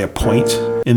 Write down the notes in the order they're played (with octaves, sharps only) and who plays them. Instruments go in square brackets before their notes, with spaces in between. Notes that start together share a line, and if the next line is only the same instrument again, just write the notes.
[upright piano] A2 F3 A#3 D4 A4 [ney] A#4